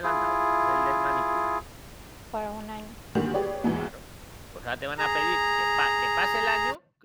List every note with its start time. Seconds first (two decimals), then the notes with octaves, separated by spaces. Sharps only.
0.03 E4 F4 G#4
3.15 D2 G2 A#2 D3 D#3 A#3
3.34 G4 G#4 B4 C#5 D5
3.64 E2 G#2 B2 E3
4.98 G#4 A#5